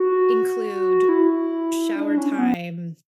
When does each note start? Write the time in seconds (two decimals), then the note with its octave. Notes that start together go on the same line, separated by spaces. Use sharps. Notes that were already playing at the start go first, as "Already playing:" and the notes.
Already playing: F#4
1.09 E4
1.96 D4
2.18 C#4
2.38 B3